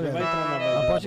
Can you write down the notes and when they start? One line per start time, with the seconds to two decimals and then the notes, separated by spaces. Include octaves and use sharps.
0.19 E3 E5
0.60 D#5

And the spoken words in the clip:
merda. vai entrar na vibe. Mas pode